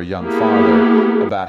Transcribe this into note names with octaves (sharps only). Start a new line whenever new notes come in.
A#3 B3 E4 G4 G#4